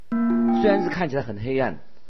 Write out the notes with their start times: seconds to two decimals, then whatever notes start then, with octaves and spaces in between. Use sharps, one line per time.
0.12 A#3
0.30 F4
0.48 G5
0.66 D4